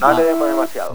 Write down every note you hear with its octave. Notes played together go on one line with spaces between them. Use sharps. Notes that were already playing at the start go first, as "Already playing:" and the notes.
E4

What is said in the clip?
No más- le demos demasiado.